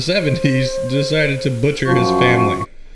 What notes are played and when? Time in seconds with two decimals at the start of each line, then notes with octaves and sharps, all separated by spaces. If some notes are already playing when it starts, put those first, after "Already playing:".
0.19 C5
1.86 F#2 F3 C#6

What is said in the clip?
'70s decided to butcher his family,